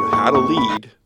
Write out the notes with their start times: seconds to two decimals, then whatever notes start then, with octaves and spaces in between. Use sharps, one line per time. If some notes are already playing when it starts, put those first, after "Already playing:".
Already playing: C#6
0.13 C#6
0.35 C#6
0.57 B5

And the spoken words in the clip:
know how to lead